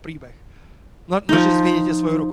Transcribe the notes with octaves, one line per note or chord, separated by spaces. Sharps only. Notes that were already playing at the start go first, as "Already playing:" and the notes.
F3 D#4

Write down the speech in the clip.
príbeh. No, no že svoju ruku.